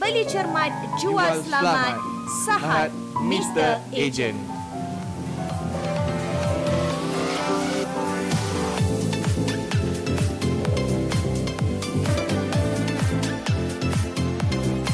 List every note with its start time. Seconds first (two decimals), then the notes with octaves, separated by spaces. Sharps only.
0.04 C3 C5 D5
0.14 C5 D5
0.26 D#3 G#3 C#5 D#5
0.38 F#5 G#5
0.48 C3 G5 A5
0.61 B5
0.70 D#3 G#3 G#5 A#5
0.93 D3 A5 B5
1.16 F#3 B3
1.38 D3
1.60 F#3 B3
1.82 A#2 D6
1.89 D#6
1.97 C6 D6
2.04 F3 A#3 C#4
2.17 D#6
2.26 A#2 C6 D6
2.49 F3 A#3 C#4
2.71 A#2
2.93 F3 A#3 C#4
3.15 A#2 B5 C#6
3.27 A#5 C6
3.37 F3 A#3 C#4 G#5 A#5
3.48 F#5 G#5
3.60 B2 G5 A5
3.82 G#3 C4
4.05 B2
4.27 G#3 C4
4.49 F2 G5 A5
4.71 C3 D#3 F#3 F5 G5
4.93 F2
5.16 C3 D#3 F#3
5.38 E2 E5 F#5
5.60 B2 G3 B3
5.74 C#5
5.82 E2 C5 D5
6.04 B2 G3 B3
6.27 E2 D5 E5
6.38 D5 E5
6.49 C3 E3 A3 C#5 D#5
6.61 C5 D5
6.71 E2 B4 C#5
6.94 C3 E3 A3
7.16 F2 A#4 C5
7.38 D3 F#3
7.61 F2
7.83 D3 F#3
8.06 F#2
8.28 C#3 F#3
8.50 F#2 A4 B4
8.61 G4 A4
8.72 C#3 F#3
8.83 G4
8.94 C#3 G#4
9.16 F3 A3
9.39 C#3 G#4
9.61 F3 A3
9.84 G2 G#4
10.06 D3 G3
10.18 G#4
10.27 G2 G4
10.39 G#4
10.50 D3 G#4
10.54 G3
10.61 B4 C#5
10.72 G2 B4 C#5
10.94 E3 A3
11.16 G2
11.39 E3 A3
11.61 D3
11.83 F3 A3 C4
12.06 D3 D5
12.17 C#5
12.28 F3 A3 C4 C5 D5
12.50 G2 D5 E5